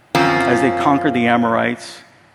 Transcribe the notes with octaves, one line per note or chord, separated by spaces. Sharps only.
F#2 F3 C4 C#4 F4